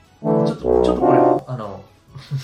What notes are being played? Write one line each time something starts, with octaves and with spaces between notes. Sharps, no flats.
D3 E3 A3
B1
C3 C4 D4 D#4 F4 F#4